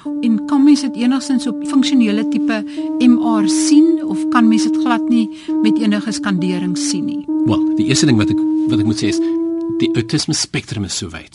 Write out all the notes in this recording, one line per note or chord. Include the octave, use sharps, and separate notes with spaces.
D4
D#4
D#4
D4
D4
D4
D#4
D#4
E4